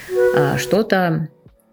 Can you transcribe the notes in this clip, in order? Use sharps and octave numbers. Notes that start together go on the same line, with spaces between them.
F#4 B4